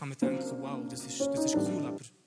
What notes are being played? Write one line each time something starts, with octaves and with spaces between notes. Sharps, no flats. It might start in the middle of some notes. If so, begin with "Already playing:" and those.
C#3 F#3 A#3 C4 D4
C#4
D#4
A2 E3 G3 C4 D4 D#4